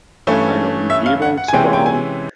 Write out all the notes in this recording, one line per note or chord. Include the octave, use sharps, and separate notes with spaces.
G2 E3 A3 C#4
E5
F5
F#5
F#5
G#5
C3 E3 G#3 C#4 G5
G5
G#5